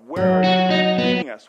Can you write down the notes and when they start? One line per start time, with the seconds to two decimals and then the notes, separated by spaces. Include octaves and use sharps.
0.16 F#3
0.44 F#4
0.70 D#4
0.98 B3